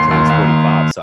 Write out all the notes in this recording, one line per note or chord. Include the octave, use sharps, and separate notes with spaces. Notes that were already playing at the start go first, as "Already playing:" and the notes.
Already playing: D#2 C6 C7
D#2
D#2